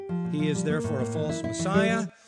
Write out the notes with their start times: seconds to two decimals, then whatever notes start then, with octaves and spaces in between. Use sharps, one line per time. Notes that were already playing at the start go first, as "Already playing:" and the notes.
Already playing: G4
0.09 F3
0.25 A#2
0.39 F3
0.55 G3
0.69 A#3
0.84 A2
0.99 A#3
1.14 E3
1.29 E4
1.44 E4
1.59 E3
1.74 G3
1.89 G3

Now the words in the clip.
He is therefore a false Messiah.